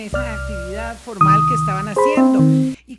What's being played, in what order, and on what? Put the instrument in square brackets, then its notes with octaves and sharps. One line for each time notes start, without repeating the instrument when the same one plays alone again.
[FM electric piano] C2 D5 F6
[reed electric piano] C2 D#6 [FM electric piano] D#3
[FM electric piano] G#4 [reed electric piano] C5 B5
[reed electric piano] C4 [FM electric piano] E5
[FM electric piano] D#3